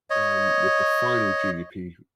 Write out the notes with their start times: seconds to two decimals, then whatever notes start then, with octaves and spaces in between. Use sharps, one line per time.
0.10 C#5 D#5